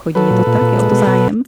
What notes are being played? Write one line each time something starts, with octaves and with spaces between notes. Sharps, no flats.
F#3 A4 B4
A#2
A#2
A#2
G#3
B2
B2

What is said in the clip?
chodí. Je to tak? Je o to zájem?